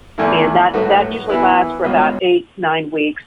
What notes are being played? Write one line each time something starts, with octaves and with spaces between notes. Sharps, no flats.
E2 E3 A3 E4
A2 F#3 A3 F#4 B4
E3 B3 E4 B4
C#2 B2 F#3 C#4